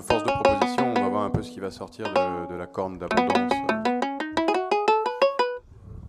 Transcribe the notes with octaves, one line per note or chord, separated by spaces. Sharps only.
D#4
C#4
C#4
B3
B3
B3
D#4
C#4
A3
B3
C#4
B3
C#4
A3
B3
C#4
D#4
E4
G#4
F#4
G#4
A4
B4
C#5
B4